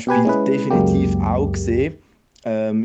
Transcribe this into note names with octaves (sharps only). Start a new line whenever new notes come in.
B2 G4 B4 G#5
G#3 C#4 E4 G#4 B4
C#2 F#2 F#3 G#3 A#3 G4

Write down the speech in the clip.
Spiel definitiv auch gesehen. Ähm,